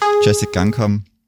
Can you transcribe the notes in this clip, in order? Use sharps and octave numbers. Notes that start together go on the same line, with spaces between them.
G#4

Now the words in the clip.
Jessic Gangkam